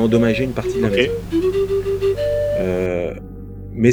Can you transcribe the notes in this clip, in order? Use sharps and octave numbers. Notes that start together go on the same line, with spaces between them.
C#5
F#4
G4
B4
A#4
E4
F#4
G4
G4
G4
G4
D5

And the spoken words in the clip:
endommagé une partie de la maison. mais